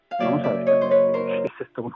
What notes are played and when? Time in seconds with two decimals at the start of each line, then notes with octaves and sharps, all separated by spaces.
0.11 F5
0.18 F#2 C#3 F#3 A#3 D5 E5
0.44 D5 E5
0.67 C#5 D#5
0.81 C5
0.91 B4 C#5
1.14 A#4 C5